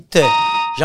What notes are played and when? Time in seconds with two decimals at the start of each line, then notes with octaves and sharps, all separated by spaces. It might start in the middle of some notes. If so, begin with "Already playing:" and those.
0.22 A#5 D#6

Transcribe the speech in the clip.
de te. J'ai